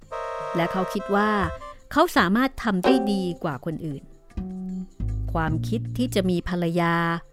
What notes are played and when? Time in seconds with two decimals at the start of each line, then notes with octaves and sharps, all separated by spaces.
0.12 A#4 C5 C#5 D#5 E5
0.99 C5 E5
1.61 D5 C6
2.84 F#3 C4 G4
4.37 F#3
5.00 G#1
5.47 A#1